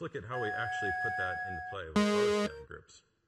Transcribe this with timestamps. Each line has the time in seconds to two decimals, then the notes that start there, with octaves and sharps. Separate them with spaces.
0.32 F#5 G#6
1.96 G#3 A#4 G6